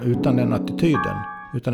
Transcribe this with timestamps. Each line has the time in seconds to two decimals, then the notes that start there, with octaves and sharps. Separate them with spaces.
0.13 C#3 F#3 B3 D#4 A4
0.94 G#5 C#6 D6 G6 G#6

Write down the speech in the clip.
utan den attityden utan